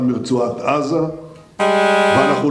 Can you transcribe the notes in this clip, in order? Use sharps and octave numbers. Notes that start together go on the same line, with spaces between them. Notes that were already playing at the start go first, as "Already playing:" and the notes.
G3 G#3